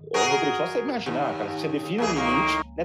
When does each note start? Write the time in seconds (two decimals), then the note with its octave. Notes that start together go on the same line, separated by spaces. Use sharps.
0.14 F#4 G#4 A#4
1.06 D#2
1.98 A#2 E3 G#4
2.16 A2 D#3 A#3